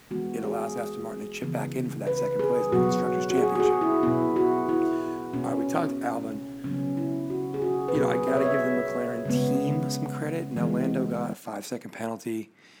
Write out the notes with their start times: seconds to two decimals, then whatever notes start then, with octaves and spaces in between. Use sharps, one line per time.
0.11 E3 G#3 B3 F#4
0.44 G#4
1.42 C#3 E3 B3
2.07 B4
2.39 G#4
2.72 B2 F#3 B3 F#4
3.30 F#4
3.38 G#4
3.55 F#4
3.60 G#4
3.81 E4
4.03 B2 B3 E4
4.36 F#4
4.69 E4
5.33 B2 B3 C#4
6.64 C#3 F#3 B3 C#4
6.97 E4
7.30 F#4
7.54 G#4
7.62 F#4
7.88 B4
7.95 B2 F#3 B3 G#4
8.27 E5
8.37 C#5
8.46 E5
9.25 C#3 G#3 B3
10.56 E3 G#3 B3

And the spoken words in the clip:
it allows Aston Martin to chip back in for that second place in the Constructors' Championship. All right, we talked Albon. You know, I got to give the McLaren team some credit. Now, Lando got a five second penalty,